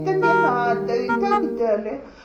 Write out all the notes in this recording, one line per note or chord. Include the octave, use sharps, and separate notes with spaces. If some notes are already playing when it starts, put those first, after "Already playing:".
Already playing: D#3
G3 A#4
G3
A#3 A#4
G#4